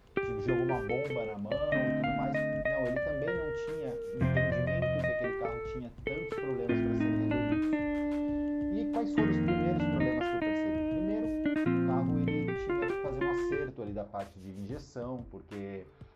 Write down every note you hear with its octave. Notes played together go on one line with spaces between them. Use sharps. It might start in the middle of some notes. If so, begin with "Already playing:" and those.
G4
F4
G4
A4
A4
D5
D3 A3 C4 D#5
F5
D#5
D#5
D5
A#4
F2 C3 C4
D#5
D5
D#5
D#5
D#5
G4
A4
A4
A4
G4
A2 A3 C4 F4
D#4
D4
D#4
D4
F2 C3 D#3 A#3 D#4
F4
D4
D#4
F4
D#4
D4
D#4
A#2 F3 C4 F4
A4
G4
F4
A4
G4
F4
G4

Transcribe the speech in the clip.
tipo, jogou uma bomba na mão e tudo mais. Não, ele também não tinha entendimento que aquele carro tinha tantos problemas para serem resolvidos. E quais foram os primeiros problemas que eu percebi? Primeiro, o carro ele tinha que fazer um acerto ali da parte de injeção, porque